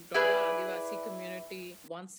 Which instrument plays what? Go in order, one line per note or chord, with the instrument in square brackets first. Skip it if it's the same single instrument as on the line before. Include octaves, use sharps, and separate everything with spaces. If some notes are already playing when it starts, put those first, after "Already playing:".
[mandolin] E4 G#4 B4 D5